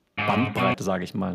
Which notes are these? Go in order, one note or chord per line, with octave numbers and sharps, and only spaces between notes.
G#2
B2